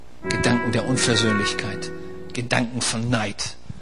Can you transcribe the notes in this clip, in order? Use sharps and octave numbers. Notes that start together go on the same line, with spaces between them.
F#2 E4
F#2
B3
E3
A#4
F#2 G4
A#4
B3 F#4
F#4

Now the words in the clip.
Gedanken der Unversöhnlichkeit, Gedanken von Neid,